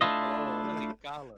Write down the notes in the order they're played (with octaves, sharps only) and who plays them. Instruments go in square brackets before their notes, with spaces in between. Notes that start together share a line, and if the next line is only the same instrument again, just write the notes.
[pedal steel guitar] A3 D4 E4 F4 D#5